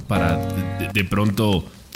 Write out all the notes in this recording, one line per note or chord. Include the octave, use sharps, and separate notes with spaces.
G2 A#3 C#4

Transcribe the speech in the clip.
Para de, pronto,